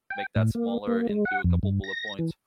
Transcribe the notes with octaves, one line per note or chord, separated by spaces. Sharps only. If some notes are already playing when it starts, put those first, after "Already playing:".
G5
A2
A#3
A#3
G#3
F#5
F2
G2
A#6
E3